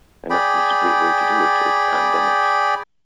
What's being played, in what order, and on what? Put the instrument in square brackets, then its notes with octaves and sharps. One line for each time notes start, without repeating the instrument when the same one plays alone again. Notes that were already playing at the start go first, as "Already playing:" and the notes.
[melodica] G#4 D5 G5 B5